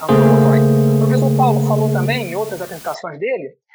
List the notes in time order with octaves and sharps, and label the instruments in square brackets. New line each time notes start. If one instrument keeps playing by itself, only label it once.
[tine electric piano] C#3 A3 A#3 G#4 C5